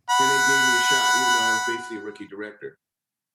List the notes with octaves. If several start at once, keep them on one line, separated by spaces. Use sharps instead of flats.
F#5 B5